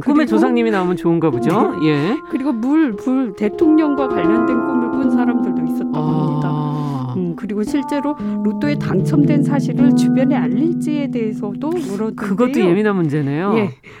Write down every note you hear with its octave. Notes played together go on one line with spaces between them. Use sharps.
E4
F4
G#4
F4
G#4
F4
G#4
F4
E4
C4
D4
C4
B3
B3
C4
D4
G#3
D3
E3
E3
D3
E3
B3
A3
B3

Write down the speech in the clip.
꿈에 조상님이 나오면 좋은가 보죠? 네. 예. 그리고 물, 불, 대통령과 관련된 꿈을 꾼 사람들도 있었다고 아. 합니다. 음, 그리고 실제로 로또에 당첨된 사실을 주변에 알릴지에 대해서도 물었는데요. 그것도 예민한 문제네요. 예.